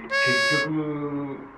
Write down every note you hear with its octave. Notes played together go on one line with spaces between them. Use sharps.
C#5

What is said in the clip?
結局、